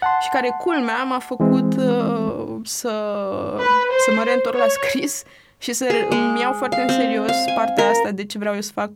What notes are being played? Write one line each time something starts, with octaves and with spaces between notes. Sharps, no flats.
F#5 A5 C6
E3 G#3 C4
B4
C5
C#5
G#4
G#3
F5
C4
F5
G#5
A#4